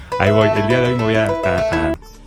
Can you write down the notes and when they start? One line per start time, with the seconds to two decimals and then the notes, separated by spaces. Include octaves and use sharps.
0.12 B4
0.26 E5
0.41 A3
0.56 E4
0.70 B4
0.85 E5
0.99 A3
1.14 E4
1.29 B4
1.43 E5
1.58 A3
1.73 E4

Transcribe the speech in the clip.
Ahí voy. El día de hoy me voy a, a,